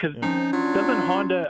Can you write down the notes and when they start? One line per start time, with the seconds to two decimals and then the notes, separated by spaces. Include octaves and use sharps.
0.22 D#2 D3 F3 C4 C#4 D#4
0.53 F#3 D4 F4